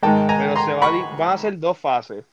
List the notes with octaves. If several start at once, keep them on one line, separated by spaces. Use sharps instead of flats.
G#2 D#3 G#3 G5 A5
G#5 A#5
A#5 C6
B5 C#6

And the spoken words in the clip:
pero se va a van a ser dos fases.